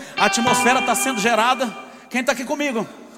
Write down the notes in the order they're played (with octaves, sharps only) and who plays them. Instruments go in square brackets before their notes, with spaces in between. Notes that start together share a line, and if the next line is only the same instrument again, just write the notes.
[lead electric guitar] G4
[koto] B3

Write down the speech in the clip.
a atmosfera está sendo gerada. Quem está aqui comigo?